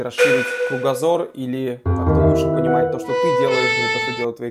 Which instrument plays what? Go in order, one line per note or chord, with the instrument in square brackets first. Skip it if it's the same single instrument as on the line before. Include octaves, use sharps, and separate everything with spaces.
[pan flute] B4
[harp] F2
D#2
E5
E4
B4
F#5
[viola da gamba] B4
A4